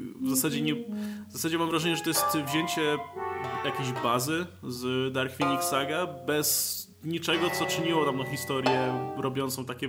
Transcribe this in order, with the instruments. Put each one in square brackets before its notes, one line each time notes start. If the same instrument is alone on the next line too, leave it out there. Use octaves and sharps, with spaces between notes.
[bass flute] C4
A#3
G#3
[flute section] G#4
[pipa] C3 D5 G#5
[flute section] F5 B5 C6
F#4 G4 A4
[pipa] A3
A3 D#4
F3
[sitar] G2 F#4 [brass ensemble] D3 F#3
[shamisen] D3 A5 [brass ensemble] D#4 G4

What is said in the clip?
w zasadzie nie, w zasadzie mam wrażenie, że to jest wzięcie jakiejś bazy z Dark Phoenix Saga bez niczego, co czyniło tam no, historię robiącą takie